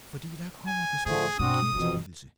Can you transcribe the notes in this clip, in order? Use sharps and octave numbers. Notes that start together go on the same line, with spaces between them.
G#5
A2 D3 F3 A3 G#4
G2 B2 C4 D4 F#4 D#6
F1 F2 B2 E3